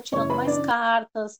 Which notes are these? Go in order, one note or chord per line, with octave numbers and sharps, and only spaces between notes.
F#2 C#3 E3 C#5 C#6
B4 B5
D4 D5